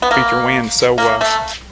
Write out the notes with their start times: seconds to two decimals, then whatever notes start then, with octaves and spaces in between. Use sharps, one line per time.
0.02 B3
0.11 A#3
0.98 A#3
1.21 A3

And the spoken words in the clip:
feature win. So uh,